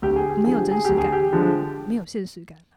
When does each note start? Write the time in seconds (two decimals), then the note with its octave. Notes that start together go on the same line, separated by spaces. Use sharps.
0.02 D2 G4
0.16 G#4
0.30 G4
0.44 D3 F3 G#3 G#4
0.58 G4
0.71 G#4
0.85 D2 G4
0.98 G#4
1.12 G4
1.33 D3 F3 G#3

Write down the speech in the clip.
没有真实感，然后没有现实感。